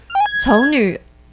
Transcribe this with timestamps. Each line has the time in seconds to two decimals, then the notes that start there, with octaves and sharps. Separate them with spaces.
0.10 F6
0.15 G5
0.20 G#5
0.26 G#6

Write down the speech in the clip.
从女